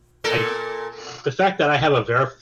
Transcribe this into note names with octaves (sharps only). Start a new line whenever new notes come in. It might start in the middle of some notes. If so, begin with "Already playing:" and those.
A#2 A4 A#4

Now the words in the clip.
Like the fact that I have a verif.